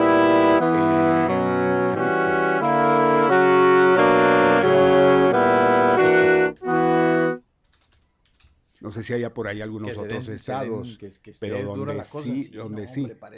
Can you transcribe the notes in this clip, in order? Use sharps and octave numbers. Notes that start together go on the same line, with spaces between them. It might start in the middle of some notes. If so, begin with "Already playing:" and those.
Already playing: A#2 G3 B3 E4
E3 B3 E4
B2 F#3 C#4
E3 G3 C#4 F#4
D3 A#3 E4
C#3 F#3 C#4 F#4
B2 F#3 A#3 D4
C#3 F#3 C#4
A#2 G3 B3 E4
E3 A#3 D4 F#4
E3 B3 F#4